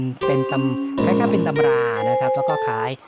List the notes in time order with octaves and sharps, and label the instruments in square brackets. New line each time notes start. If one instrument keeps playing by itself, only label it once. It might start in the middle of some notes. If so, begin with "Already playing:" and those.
[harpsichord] G4 C5
[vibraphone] C#4
[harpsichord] A#1 G#2
A#4
[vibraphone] C5 G#5
A4 A5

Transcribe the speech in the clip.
เป็นตำคล้ายๆเป็นตำรานะครับ แล้วก็ขาย